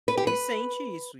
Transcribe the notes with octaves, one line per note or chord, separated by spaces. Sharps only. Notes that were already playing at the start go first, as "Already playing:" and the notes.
B4
G4
B4